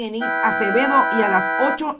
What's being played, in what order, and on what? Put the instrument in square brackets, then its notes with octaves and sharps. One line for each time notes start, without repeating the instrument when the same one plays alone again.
[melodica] E4 B4 G5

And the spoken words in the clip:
Enit Acevedo y a las 8